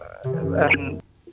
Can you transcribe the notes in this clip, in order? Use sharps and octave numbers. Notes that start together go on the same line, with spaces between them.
C3
E3
F#2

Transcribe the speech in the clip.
en